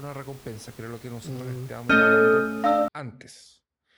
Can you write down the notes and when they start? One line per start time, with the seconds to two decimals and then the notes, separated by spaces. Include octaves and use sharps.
1.89 A3 C#4 A4 D#5 F6 G6 D#7
2.64 D4 F5 E6